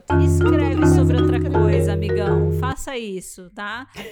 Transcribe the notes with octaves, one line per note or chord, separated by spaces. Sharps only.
F2 D#3 C#4 F4
F4
D#4
D#4
F2 D#3 C#4 F4
D#4 F#4
F2 D#3 F4 G#4
A#4 C#5
F#4 A#4
F2 D#3 F4 G#4